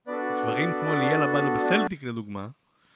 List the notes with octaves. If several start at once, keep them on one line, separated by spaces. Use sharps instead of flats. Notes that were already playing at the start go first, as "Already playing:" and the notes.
B3 D4 F#4 A4 B4 D5
B3 D4 F#4 A4
A3 D4 F#4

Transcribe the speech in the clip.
דברים כמו ליאל עבדה בסלטיק לדוגמה,